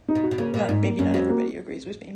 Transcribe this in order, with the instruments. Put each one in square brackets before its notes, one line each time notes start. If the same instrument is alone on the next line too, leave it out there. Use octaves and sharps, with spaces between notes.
[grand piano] D#4
[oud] B2
[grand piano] F#4
[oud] B2
[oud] C#3 [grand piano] A#3
[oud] A#2 [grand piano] A#4
[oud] G#2 [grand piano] D#4
[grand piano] A#3
[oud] F#2 [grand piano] C#4
[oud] F2 [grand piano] F#4
[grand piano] A#3